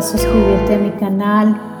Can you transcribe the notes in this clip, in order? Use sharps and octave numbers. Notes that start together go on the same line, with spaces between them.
A1 G3 A3 F4 B4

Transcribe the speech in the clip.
suscribirte a mi canal